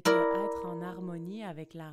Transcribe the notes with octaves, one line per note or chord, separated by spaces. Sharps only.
E4 A#4 D5